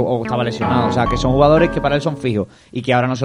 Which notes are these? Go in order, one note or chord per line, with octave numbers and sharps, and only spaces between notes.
D2 A3
F#2 B2 D3 A#3 A#4 G#5 D6
E1 C3 C#6
A3 C#4 C#5 A#5 D6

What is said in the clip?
o estaba lesionado. O sea, que son jugadores que para él son fijos y que ahora no se